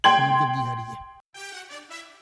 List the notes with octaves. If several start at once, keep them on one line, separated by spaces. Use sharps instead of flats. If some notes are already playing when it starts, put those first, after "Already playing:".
G5 C6 G#6 F#7